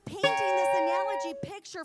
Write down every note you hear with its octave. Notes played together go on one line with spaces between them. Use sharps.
C#5 G5 A#5